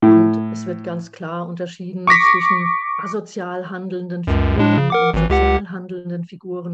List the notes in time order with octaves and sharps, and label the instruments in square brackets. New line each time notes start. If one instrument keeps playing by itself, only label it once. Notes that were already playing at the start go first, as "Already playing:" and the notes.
[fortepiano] A2
[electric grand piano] C#6 D6 A#6 B6
[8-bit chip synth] C#2 F#2
A2 G#3 D4
C#3
A#4 F#5 D6
G#1 E3
C#2 G4 F#5